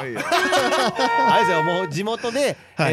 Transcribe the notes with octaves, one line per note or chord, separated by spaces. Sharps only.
F#4
A#4 A#5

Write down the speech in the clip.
あれですよもう地元で、はい。